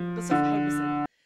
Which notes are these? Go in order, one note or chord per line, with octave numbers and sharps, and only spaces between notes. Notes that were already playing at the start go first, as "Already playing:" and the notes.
Already playing: F3
D3